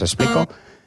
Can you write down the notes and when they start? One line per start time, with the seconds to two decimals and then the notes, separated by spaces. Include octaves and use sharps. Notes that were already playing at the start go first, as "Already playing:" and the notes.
0.20 A#3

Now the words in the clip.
explico